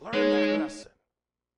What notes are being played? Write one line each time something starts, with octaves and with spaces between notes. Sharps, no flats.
G#3 D#4 G#4 C#5